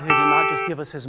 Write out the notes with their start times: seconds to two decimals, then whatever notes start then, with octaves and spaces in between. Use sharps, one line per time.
0.10 G4 A4